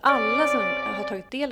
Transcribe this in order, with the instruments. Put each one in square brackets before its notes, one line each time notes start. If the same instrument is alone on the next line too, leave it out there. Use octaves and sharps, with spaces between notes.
[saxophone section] C3 C#4 D5